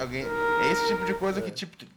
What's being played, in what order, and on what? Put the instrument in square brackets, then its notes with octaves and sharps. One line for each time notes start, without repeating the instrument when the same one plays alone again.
[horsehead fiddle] D#4 A#4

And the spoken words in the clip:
Alguém, é esse tipo de coisa que tipo,